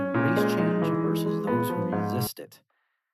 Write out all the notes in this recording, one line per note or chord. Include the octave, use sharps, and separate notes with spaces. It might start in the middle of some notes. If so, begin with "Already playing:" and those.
Already playing: C#4
A#2
G#3
D#4
E3
G#3
G#3
B3
F3
G#2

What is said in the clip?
embrace change versus those who resist it.